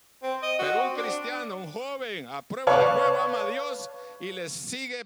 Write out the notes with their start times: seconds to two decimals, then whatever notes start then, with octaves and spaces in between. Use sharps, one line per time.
0.23 C4
0.42 D#5
0.59 F#4
0.79 C4
0.96 D4
2.67 B4 C#5 D5 F5 A5 C#6